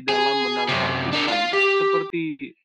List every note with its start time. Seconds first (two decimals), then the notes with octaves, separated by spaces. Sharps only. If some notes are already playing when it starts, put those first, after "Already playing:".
0.09 G#4
0.69 F#2 C3
1.13 D4 A#4
1.28 F4 F5
1.54 G4